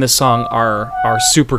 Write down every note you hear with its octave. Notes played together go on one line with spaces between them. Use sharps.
F5 D6
F#5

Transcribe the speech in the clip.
this song are are super